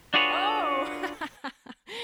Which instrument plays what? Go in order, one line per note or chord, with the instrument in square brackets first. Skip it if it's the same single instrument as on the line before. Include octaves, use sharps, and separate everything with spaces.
[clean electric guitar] D4 F4 F#4 G#4 B4 C#5